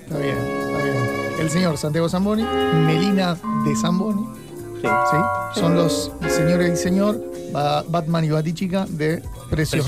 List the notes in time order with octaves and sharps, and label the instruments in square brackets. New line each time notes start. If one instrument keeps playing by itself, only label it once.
[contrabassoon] C#2 [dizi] C#5
[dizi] A5
[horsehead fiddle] C4 G#4
[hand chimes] A3 C6
F4
D5 F#5 B5 C#6 F6 C7
C#4 D4 A4 A#4 C5 D5
[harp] C4 C#4 F4 G#4 C5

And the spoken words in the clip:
Está bien, está bien. El señor Santiago Zamboni, Melina de Zamboni, Sí. ¿sí? Son los el señor y señor Ba- Batman y Batichica de Precios Precios.